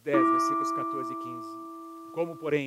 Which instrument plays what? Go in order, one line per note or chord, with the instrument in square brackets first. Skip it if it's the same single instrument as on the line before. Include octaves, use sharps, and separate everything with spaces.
[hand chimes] E4 D6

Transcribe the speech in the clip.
10, versículos 14 e 15. Como, porém,